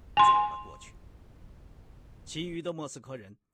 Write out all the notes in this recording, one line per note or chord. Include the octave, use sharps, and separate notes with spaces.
G#5 C6